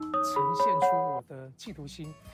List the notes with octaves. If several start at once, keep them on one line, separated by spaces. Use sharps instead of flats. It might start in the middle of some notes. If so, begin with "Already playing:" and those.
Already playing: D#4 E6
C#5 D#6
G#4 B5
C#5 B5
C#5 F#5